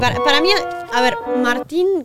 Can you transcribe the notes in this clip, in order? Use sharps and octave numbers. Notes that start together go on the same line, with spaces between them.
B3 C#6
F4
A#4
B3 D4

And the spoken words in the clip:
para, para mí, a ver, Martín,